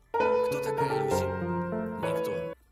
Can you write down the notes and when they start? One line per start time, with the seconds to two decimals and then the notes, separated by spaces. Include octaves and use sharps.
0.14 A#4
0.20 A3 A4 B4
0.51 C#3
0.66 A4
0.78 C#3 A#4
0.90 G4 A4
1.11 F#2 A#4 C5
1.42 F3
1.72 A3
2.03 E3 B4 C#5
2.33 E3